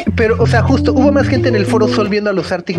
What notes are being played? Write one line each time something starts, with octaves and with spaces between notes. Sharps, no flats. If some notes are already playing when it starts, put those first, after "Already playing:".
F2
F2
C3
F2
D4
D4
G#3
A2
F4
B4
B3
B4